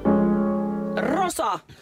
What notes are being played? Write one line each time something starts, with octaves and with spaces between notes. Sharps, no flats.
F2 F3 G#3 C#4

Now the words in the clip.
Rosa